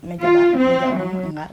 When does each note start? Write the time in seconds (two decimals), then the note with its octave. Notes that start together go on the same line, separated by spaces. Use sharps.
0.21 F4
0.57 C4
0.95 F#3